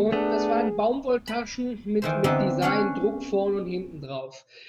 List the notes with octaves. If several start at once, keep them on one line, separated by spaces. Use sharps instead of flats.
A3 B3 D4 G#4
B5
D#3 E3 C5
D3 E3 B3 C4 D#4 E4
C#4 D4 C#5 D5 F5 F#5